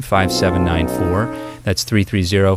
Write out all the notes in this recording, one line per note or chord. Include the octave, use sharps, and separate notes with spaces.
B1 C4 F4 A4
C#4 D#4 A4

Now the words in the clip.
5794. That's 330